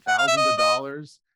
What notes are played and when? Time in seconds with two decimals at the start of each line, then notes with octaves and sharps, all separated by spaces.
0.08 F#5
0.18 F5
0.28 E5
0.37 D#5
0.58 D#5